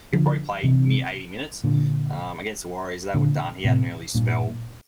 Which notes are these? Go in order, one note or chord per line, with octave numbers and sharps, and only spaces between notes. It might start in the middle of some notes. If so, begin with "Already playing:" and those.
D3 F3
C3 E3
A#2 D3
A#2 D3
A2 C3
G2 A#2